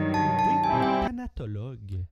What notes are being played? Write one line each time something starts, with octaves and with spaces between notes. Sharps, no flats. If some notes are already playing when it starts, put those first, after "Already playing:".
Already playing: G2 D#3 F#3
A5
A5
B2 G3 C4 E4 G#5
G5